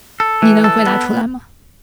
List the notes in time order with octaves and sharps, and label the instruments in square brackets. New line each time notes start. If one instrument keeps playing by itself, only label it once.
[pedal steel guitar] A4
E3
A4
B3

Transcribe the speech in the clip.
你能回答出来吗？